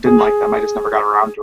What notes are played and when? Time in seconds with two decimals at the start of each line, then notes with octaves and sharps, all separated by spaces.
0.06 G#4